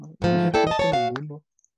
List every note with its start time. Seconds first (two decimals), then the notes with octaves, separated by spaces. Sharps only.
0.22 G#2 F3 A3
0.54 D4 E4 A4 D5 G5
0.67 D#5 A5
0.79 C#5 A5
0.92 F#4 F5